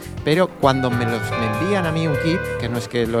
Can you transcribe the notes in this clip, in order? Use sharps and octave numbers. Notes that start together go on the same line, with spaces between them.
F#5
A2 G3
C5 D5 G5 G#5
B4 C5 C7
G2